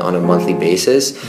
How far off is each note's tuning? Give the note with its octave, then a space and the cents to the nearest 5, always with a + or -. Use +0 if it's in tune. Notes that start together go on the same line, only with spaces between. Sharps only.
F3 +15 G#3 +20